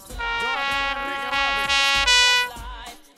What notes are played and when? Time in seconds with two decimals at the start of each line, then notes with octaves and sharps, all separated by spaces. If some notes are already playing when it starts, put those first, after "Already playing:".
0.19 A#4
0.56 C#4
0.94 C#4
1.31 C#4
1.68 C#4
2.06 B4